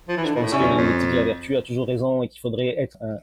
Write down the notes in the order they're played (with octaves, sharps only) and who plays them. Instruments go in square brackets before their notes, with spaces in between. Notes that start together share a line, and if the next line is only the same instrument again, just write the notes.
[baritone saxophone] F3
E3
D3
A#2
A2
[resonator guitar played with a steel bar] C#3 G3 C#4 E4
[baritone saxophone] F2
G2
F2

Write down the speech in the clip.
je pense que l'éthique de la vertu a toujours raison et qu'il faudrait être un,